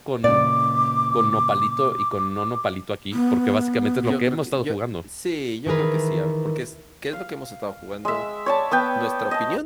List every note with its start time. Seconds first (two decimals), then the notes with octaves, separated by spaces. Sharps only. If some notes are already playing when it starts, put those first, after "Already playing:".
0.24 A#2 C#3 D5 D6
3.13 B3
5.67 D#3 E3 G#4 A#4 B4
7.13 F5
8.05 G#3 E5
8.46 C#5 D5 A5
8.71 B3 B4 G5
9.31 D#5 A5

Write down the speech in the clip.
con, con Nopalito y con no Nopalito aquí, porque básicamente es lo que hemos estado jugando. Sí, yo creo que sí, a ver, porque es, ¿qué es lo que hemos estado jugando? Nuestra opinión